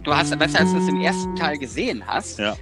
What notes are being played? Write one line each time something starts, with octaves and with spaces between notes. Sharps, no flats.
D3
F#3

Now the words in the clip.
Du hast, du, als du es im ersten Teil gesehen hast, ja.